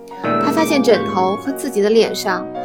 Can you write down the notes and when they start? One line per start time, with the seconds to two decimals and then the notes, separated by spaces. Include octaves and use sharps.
0.24 C#2 A#2 D#3 A3 A4 D5 E6
0.56 D6
0.93 G#2 G4 C#6 G6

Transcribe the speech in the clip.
他发现枕头和自己的脸上